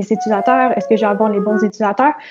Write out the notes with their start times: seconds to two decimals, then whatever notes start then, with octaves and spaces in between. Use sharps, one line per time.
0.15 F#5
0.31 D5
0.36 F5
0.78 C#5
0.89 C#5
0.99 B4
1.19 A4
1.34 G#4
1.47 F#4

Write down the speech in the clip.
utilisateurs, est-ce que j'ai avoir les bons utilisateurs?